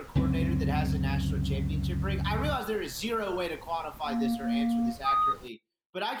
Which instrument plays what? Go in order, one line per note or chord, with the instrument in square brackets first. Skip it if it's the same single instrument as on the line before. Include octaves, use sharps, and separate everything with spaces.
[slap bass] C#2 F#2 D3 C4
[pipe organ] A#3
A#3
D#6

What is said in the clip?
a coordinator that has a national championship ring? I realize there is zero way to quantify this or answer this accurately, but I